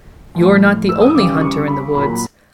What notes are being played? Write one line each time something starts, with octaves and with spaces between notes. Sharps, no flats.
A2 F3
E6
D#6
C#3 E3 G3 D6
C#6
B5
A#2 F#3 B5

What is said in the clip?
You're not the only hunter in the woods.